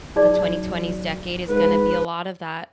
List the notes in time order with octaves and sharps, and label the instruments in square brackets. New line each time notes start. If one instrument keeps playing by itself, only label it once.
[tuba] F#3 [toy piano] D#4 G#4 D5
[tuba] G#2 [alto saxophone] B4